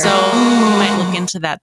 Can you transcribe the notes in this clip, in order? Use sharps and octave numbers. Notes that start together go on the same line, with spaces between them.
G#3 A#3 F#4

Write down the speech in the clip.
So you might look into that.